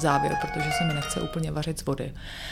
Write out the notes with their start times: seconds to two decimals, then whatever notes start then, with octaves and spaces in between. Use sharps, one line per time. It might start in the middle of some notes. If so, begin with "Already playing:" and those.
Already playing: A#3 F#4
0.10 G#5
0.31 G#5
0.40 F#5
0.60 F#5
0.71 F5
0.90 F5
1.02 D#5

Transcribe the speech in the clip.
závěr, protože se mi nechce úplně vařit z vody.